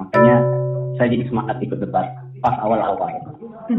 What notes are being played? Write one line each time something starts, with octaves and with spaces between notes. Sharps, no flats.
C3 F#4 D5 B5 E6 A6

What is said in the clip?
makanya saya jadi semangat ikut debat pas awal-awal